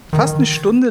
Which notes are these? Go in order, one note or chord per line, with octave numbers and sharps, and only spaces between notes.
D#3